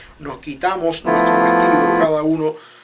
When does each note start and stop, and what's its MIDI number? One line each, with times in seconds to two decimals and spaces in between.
1.06 2.03 53
1.06 2.03 57
1.06 2.03 59
1.06 2.03 64
1.06 2.03 65